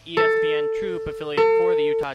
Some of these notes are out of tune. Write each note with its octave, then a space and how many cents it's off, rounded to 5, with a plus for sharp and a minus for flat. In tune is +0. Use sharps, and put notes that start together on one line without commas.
A4 +15
A4 +40